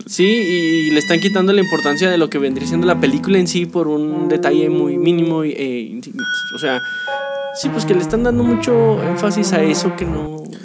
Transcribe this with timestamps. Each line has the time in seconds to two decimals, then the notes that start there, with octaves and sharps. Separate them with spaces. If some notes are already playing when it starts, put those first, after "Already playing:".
0.20 B5
1.61 A#5
2.48 E2
4.09 F3 F4
6.19 F#6
7.07 C#5 G#5
7.63 D#3
8.10 D#1
8.32 G#2
8.45 E4
8.67 C#3
8.97 F3
9.43 G3
9.68 F3
10.01 C#2